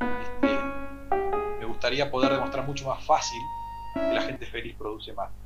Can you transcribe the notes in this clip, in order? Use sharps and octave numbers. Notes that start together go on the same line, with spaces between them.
B3
C#4
G4
G#4
C#4
A#5
C#4 D4 E4 E5